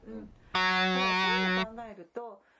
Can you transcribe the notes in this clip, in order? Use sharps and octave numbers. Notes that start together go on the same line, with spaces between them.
F#3